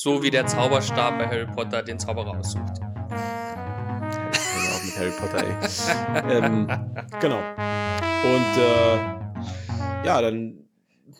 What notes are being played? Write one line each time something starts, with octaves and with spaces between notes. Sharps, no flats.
E3
D#3
C#3
G#2 B2 G#3
D#3
A#2 C#3
G#2 B2
A#2 C#3 A#3
A#2 C#3
A#2 C#3
G#2 B2
F#2 A#2
G#2
G#2
F#2
G#2
F#2
G#2
F#2
G#2
F#2 A#2
F#2
G#2
F#2 A#2
G#2 A#3
F#2 B3
G#2
G#2 B2
G#2 B2
D#4
F#4
D#4
F#2
F#2
G#2
F#2
G#2 A#3
G#2 B2
A#2 C#3
A#2 C#3 G#3
C#3 E3
B2 D#3
G#2 B2
G#3
G#2 G#3
G#2
F#2
E4
G#2
G#2
F#2 A#2
G#2
F#2
G#2
F#2 A#2
F#2
F#2 A#2
C#4